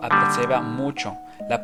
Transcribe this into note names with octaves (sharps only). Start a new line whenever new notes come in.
D3 G3